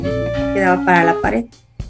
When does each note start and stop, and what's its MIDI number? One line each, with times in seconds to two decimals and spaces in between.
0.04 0.23 69
0.04 0.77 74
0.34 1.08 61
1.03 1.24 68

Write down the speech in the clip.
quedaba para la pared.